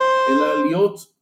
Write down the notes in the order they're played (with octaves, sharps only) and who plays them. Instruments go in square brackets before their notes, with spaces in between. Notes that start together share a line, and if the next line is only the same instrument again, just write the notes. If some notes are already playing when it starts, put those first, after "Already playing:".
Already playing: [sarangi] C5